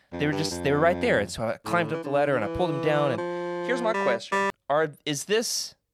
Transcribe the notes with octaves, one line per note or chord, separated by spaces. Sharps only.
F2
G2
F2
A2
E3
D3
D3
E3
F3
G3
G3